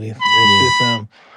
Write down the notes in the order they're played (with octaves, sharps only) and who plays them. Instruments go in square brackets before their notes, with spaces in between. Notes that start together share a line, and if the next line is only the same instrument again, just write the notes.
[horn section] B5